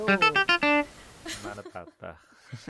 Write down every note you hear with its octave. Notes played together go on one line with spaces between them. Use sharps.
G3
A4
G4
F4
D4